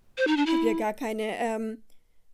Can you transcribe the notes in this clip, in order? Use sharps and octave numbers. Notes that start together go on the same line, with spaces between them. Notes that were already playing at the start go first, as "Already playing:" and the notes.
C5
D#4
D4
E4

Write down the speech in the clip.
ich habe ja gar keine ähm,